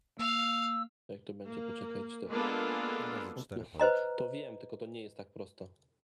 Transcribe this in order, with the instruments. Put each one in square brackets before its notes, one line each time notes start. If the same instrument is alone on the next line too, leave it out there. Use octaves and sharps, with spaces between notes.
[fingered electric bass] A#3 [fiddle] F5 F6 [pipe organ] E6
[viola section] A#3
G#3 A#3 B3 D4 F4 A4
[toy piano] B4 C5 D#5 A#5